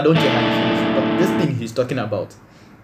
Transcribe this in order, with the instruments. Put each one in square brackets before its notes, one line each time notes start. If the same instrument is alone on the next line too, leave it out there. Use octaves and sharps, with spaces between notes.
[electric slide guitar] A3 A#3 D4 E4